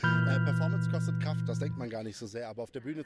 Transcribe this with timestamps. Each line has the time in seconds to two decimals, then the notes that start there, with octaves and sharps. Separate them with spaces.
0.03 A#2 E3 B5 F6 G6